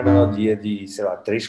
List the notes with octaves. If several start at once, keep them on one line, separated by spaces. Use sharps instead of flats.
G2